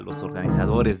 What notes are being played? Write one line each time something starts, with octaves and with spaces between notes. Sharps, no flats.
D3
C#2 C3 D#3 E3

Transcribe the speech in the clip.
los organizadores